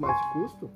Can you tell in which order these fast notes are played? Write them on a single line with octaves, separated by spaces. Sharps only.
C6 C#6 G#5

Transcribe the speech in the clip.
mais de custo.